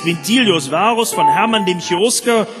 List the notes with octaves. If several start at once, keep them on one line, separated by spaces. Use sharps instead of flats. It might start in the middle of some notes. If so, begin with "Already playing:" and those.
Already playing: G4
C#3
C#3
G3
F#3 A4
A3
A2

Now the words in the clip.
Quintilius Varus von Hermann dem Cherusker